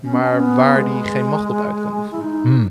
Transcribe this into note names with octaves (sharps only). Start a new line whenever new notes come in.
C#4
B3
C#4
B3
G#3
E4
D#4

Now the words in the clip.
Maar waar hij geen macht op uit kan oefenen. Hmm.